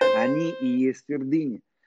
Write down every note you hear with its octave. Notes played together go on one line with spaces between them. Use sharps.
C5